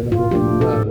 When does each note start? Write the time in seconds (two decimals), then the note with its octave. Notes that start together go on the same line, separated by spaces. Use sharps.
0.12 F4
0.31 F3 A3 D4 G4
0.61 A4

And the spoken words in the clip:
مخلوقا لله